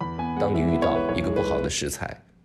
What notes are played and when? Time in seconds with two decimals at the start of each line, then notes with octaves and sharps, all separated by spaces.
0.01 E2 B5
0.18 B3 G#5
0.36 G#3 F#5
0.54 E3 E5
0.68 B3 E5
0.82 C#5
0.90 E3
0.96 B4
1.09 B1 C#5
1.26 G#3
1.36 B4
1.44 G#3